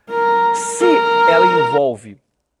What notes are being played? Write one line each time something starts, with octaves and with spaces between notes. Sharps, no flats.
A#4
A#4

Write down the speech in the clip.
Se ela envolve